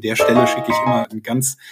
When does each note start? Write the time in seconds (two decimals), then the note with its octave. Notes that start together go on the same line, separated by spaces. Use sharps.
0.19 A4 C5 D5 D#5 E6
0.35 E4 D#5 F5 G#5 C#6
0.70 D#5 A#5 C6 B6 C#7
0.86 D#5 G#5